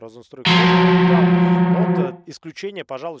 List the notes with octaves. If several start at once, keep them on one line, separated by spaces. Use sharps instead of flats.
F3 F#3